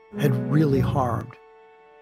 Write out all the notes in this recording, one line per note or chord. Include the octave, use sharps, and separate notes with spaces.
B2 F#3 G#3 B3
G1 C#2 G2 B2 F#3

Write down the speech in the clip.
had really harmed